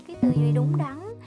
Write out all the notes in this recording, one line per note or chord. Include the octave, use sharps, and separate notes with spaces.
B3
D#3
D3